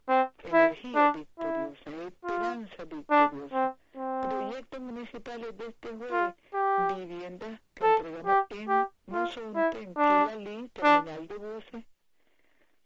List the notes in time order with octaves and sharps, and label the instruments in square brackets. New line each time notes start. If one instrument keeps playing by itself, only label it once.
[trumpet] C4
E4
D4
E4
F4
D4
C4
C4
F4
G4
A4
G4
G4
F4
E4
D4
D4